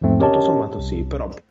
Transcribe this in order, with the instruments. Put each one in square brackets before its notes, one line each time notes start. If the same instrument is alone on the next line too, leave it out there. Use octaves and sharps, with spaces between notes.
[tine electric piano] E2 G#2 F3 A3 C4
C#4 G4 A#4 C#5 D#5 A5
C2